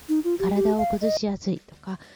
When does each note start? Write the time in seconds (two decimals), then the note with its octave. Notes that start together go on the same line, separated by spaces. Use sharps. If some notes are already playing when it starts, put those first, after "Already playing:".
0.09 D#4
0.24 F4
0.39 G4
0.55 G4
0.78 F5
1.01 D#5